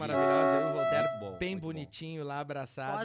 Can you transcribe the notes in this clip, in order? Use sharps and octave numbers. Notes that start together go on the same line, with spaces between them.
C#4 F#4 E5
E5